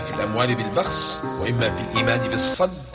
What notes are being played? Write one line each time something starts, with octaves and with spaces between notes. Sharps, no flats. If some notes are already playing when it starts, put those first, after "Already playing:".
Already playing: D#3 A#3
D#3
G3
D#3
C3
F2
C4 C#6
C4